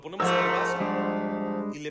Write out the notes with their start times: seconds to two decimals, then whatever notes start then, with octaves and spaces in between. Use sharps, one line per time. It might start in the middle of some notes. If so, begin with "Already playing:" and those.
0.20 G#2 F3 A3 A#4 E6
0.80 G3 G#3 D4